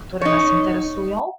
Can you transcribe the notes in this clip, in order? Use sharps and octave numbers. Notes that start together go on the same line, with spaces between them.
D#4 C#5